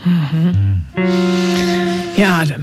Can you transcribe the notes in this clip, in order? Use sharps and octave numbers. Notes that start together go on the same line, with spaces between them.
F#3 F4